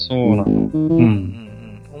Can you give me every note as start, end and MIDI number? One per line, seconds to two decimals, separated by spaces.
0.24 0.39 44
0.45 0.63 32
0.74 0.86 51
0.89 1.07 52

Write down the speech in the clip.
そうなの。う。うんんうん。